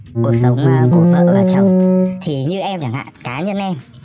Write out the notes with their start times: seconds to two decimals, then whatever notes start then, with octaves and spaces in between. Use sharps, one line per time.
0.15 A#2
0.27 A#2
0.40 B2
0.62 C#3
0.66 C3
0.78 B2
0.91 F3
0.98 E3
1.04 F3
1.17 F3
1.32 G3
1.42 F#3
1.57 G3
1.67 F#3